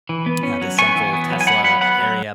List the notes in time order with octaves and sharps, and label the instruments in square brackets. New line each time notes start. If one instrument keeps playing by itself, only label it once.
[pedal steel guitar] E3
B3
C#4
F#3
B3 G#5 C#6
E3
B3
F#3
G#5
B3 F#5 B5
F#3 F#5 B5
B3 F#5 B5
F#3